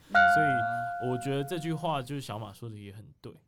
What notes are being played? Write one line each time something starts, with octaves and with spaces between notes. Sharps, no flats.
F5 F6 F#6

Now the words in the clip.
嗯，所以我觉得这句话就是小马说的也很对。